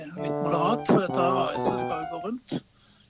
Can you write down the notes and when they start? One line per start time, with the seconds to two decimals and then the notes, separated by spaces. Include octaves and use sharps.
0.17 D3 E5
0.45 F5
0.48 F#5
0.78 G5
1.09 C3 F#5
1.54 B2 A5
1.66 G#5
1.78 G5
1.90 F#5
2.02 F5